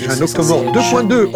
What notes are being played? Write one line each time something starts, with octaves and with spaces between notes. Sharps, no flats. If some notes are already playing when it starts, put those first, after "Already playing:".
Already playing: A#2
A#2
G#5
F3 F5 A#5